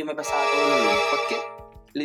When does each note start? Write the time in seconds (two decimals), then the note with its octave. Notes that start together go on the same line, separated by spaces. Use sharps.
0.23 G#4 A#4 D5 E5 D6 E6